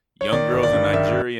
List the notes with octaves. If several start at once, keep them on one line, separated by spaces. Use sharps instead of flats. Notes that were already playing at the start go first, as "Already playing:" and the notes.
C#5
D#3 D5
G1
D5
G2
D#3 E5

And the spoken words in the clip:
Young girls in Nigeria